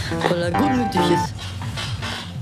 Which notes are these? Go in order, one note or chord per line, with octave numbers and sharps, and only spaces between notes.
E3
G2 G5
D3 F3 A5